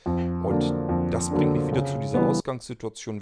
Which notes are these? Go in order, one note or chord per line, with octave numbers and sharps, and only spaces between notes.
F2
D3 F#3 A#3 D4
F2
D3 F#3 A#3 D4
C#3
E3 G3 B3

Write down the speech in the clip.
Und das bringt mich wieder zu dieser Ausgangssituation.